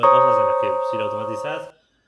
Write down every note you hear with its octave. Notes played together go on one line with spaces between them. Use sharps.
C5 C#5 A#5 C#6 D#6